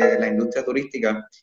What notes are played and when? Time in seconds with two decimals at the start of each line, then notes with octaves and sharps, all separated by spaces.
0.01 A#4 B4 D#5 F#5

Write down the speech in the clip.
la industria turística